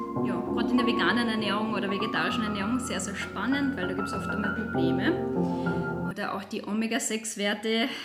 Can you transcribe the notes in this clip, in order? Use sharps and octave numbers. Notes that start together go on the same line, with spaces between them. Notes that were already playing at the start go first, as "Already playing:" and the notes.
Already playing: C#2 A#3 C6
B2
C#2
A#3 C#6
C#2
B2
B2
C#6
C#3 D6
D#6
F1 E6
F6
F1 E6
F#3
F#3 F6
F1 F#6
C#3 F6
E6
F1 E6
F6
A#3 F#6
C3
A#3
F3
E2 F6